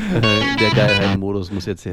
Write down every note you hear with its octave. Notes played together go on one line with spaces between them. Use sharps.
C#5
C#4
E4
C2
B4
G2